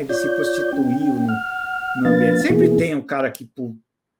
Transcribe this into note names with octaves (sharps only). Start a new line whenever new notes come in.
F4 C#5 D5 G6
C#4 G5
F#5 F6
F3 A#3 D4 B4 F5 A6
B2 E3 A#3 B3 E4 G#4